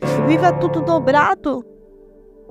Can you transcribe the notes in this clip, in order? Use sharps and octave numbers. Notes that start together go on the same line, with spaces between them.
D2 A2 D3 F3 C4 D4